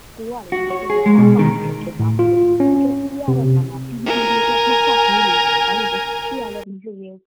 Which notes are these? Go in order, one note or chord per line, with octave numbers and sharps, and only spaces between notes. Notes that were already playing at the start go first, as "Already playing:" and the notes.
F#4
C#5
G#4
G#3
B2
D#3
A2
F4
C#4
C3
A#4 G#5